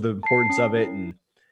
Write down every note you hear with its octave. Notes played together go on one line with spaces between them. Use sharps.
A5 C7
C#4
E4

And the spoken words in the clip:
the importance of it, and